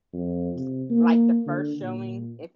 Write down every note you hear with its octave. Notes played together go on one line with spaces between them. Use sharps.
F2
C3
A#3
D3
A#2